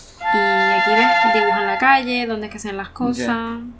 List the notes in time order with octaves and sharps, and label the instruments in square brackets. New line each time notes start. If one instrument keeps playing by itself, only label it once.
[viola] F5 [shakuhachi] A5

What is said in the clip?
Y aquí ves, dibujan la calle, dónde es que hacen las cosas,